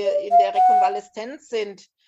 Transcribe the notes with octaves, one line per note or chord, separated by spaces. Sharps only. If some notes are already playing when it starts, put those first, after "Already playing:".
D5
F5
F#5